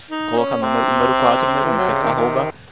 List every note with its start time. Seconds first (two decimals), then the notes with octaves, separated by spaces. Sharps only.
0.11 D#4
0.37 C#4
0.63 C3 C4
1.64 E3
1.77 F#3
1.90 C#3
2.02 D#3
2.14 D#3